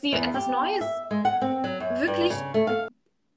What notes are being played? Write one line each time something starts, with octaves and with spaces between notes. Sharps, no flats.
E2
G4
E5
G#3
F#5
C4
F#3
F#2
G2
C#3
A3
F5